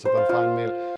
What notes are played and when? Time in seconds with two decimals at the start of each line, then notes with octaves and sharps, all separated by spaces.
0.05 C5
0.17 F5
0.29 F4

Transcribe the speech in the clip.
se tam fajn imeli,